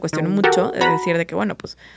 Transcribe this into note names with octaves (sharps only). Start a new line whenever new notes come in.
D#3
F#4 G4 A4 A#4
F#4 A#5 B5